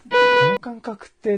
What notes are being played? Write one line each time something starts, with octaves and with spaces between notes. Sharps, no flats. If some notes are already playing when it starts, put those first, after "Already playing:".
B4